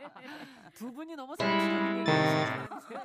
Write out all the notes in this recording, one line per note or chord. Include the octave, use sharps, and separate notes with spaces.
G3 G#3 E4
A2 C3 D#3 A6